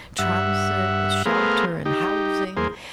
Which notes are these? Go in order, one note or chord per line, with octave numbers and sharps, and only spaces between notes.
G2 E5 F#5
A3 B3 G#4 A#4 C5 F5
D#4 G4
E2 A#3 G#4 C5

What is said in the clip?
transit, shelter, and housing.